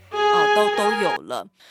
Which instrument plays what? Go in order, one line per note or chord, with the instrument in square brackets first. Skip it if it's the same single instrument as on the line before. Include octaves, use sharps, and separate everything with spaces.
[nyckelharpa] G#4 [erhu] G#5
[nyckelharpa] A#4 [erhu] G#5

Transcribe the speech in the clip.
哦、都都有了。